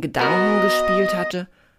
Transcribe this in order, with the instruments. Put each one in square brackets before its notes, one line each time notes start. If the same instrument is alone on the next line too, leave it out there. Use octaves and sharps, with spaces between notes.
[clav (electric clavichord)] B3 F#4 A#4 [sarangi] D#5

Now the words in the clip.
Gedanken gespielt hatte,